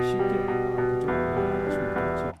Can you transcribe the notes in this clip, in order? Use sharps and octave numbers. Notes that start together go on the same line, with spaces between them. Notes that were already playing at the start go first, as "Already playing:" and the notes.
Already playing: B2
G3
B2
B2
E2
G3
D4
E2